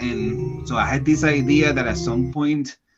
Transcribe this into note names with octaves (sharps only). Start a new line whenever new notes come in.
D2 F4
G4
C3 F#4
D#3 F#4
D2
D2
C3
C#2 D#4
C3
F4
E3
C#2 F4
C#2
F4
C3